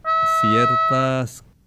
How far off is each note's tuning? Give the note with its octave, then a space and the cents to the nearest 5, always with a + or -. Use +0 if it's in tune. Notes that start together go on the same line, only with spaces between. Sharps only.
E5 -30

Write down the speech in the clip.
ciertas